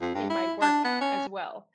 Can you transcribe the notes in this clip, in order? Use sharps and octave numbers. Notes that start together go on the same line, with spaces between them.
F2
G2
E4
D4
B3
C#4